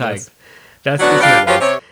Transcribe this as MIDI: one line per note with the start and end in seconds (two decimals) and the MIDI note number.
1.00 1.19 54
1.00 1.19 59
1.00 1.19 61
1.00 1.19 62
1.00 1.19 66
1.21 1.39 55
1.21 1.39 62
1.21 1.39 65
1.21 1.39 67
1.47 1.55 53
1.47 1.55 54
1.47 1.55 65
1.47 1.55 67
1.47 1.55 71
1.47 1.55 73
1.60 1.74 48
1.60 1.74 73